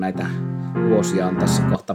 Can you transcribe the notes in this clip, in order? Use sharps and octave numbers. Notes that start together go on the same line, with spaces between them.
C3 F3 C4
F3 A#3 F4 G#4
E2 C3 F3 G#3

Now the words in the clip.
näitä vuosia on tässä kohta